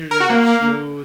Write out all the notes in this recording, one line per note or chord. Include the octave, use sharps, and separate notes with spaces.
A#4
F#4
A#3